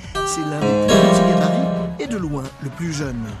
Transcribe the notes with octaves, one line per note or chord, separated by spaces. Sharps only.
G4
G#2
E3 F3 G3 G#3 A#4 C#5